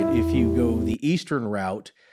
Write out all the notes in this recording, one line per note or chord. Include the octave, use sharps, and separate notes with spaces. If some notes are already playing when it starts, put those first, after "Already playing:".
Already playing: E4
E2
G3
B3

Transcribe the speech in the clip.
And if you go the Eastern route